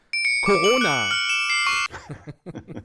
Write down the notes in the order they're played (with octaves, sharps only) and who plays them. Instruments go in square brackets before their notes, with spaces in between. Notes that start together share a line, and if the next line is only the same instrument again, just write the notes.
[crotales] D7
C#7
D6
F#7
F#6
F6
E7
C7
C#6